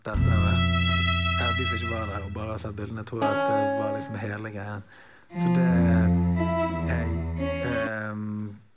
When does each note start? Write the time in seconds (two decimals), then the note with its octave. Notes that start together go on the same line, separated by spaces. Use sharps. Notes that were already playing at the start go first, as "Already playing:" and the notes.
0.14 F2 B2 E5
3.22 C#4
5.32 F3
5.72 F2
6.37 E4
6.74 E2
7.39 C#4